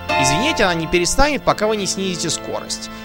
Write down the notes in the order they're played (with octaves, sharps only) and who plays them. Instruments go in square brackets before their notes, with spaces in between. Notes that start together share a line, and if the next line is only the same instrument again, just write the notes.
[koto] F4 D#5 A5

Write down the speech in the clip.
Извините, она не перестанет, пока вы не снизите скорость.